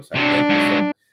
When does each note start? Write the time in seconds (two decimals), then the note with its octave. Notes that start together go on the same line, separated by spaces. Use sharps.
0.16 C3 F#3 D4
0.50 G#2 F#3